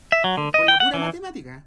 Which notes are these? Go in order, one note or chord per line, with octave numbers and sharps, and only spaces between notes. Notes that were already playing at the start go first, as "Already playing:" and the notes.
E5
F#3
D3
D#5
G5
F#5
E3